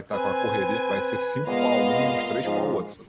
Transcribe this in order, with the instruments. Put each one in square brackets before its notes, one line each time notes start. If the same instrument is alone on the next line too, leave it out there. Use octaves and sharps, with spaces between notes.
[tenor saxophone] C4 [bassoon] B4 [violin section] G#5
[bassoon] A#2 [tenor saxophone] G#3 [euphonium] B3 [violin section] D#5 F5
[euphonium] G#2 [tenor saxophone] F3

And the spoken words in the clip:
estar com a correria, vai ser 5 pau um e uns 3 pau outro.